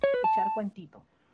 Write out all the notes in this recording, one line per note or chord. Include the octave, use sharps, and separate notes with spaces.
C#5
B4
A5